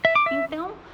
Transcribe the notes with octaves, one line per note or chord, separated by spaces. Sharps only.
E5
D6
E5